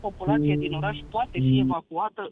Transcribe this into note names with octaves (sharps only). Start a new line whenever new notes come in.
D3
C3